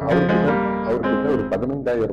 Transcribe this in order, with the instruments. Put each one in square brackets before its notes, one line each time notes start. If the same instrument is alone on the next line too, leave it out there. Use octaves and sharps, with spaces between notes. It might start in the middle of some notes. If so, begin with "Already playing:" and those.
Already playing: [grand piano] F2 C#3
F3
F3 G#3
G3 A#3
G#3 C4